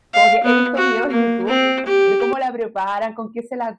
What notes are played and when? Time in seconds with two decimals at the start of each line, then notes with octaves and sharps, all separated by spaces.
0.13 F5
0.43 B3
0.77 F#4
1.10 A#3
1.47 C4
1.86 G4